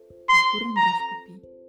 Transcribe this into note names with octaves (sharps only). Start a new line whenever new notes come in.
C6
A#5